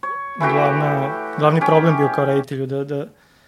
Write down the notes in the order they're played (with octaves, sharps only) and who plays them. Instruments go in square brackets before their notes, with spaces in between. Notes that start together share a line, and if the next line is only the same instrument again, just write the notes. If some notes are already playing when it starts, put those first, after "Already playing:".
[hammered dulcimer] C#5
E3 A3 F#4 G4
C#4 G4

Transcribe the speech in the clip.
glavna, glavni problem bio kao reditelju da, da,